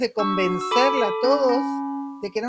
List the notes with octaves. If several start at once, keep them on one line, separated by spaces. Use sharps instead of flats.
D4 C#6 E6
F#4
E6
A4 B5 D6
A4
C#4
C#4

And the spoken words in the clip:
de convencerla a todos de que era